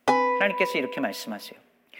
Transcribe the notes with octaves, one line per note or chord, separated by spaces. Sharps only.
C4 B4 G#5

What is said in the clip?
하나님께서 이렇게 말씀하세요.